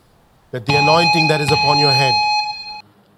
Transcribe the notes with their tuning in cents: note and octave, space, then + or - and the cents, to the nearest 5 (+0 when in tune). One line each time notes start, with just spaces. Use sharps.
G#5 +10
G#5 +20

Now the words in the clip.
let the anointing that is upon your head,